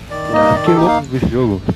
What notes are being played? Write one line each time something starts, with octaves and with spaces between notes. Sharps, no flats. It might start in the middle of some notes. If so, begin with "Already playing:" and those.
D#3 D5
A#3 D#4 D#5
D#3 D5
A4
A#3 D#4 G4
F5